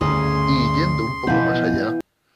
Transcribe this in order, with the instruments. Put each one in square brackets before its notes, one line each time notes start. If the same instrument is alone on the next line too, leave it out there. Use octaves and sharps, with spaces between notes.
[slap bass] D2 G2 C#3 [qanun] C#4 G#4 [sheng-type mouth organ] C6 [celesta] D#6
[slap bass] B2 F3 B3 [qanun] E3 B5 [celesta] F5 F#5 G6